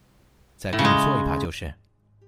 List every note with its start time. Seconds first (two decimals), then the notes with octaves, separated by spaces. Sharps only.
0.73 A2
0.79 C#3
0.85 G#3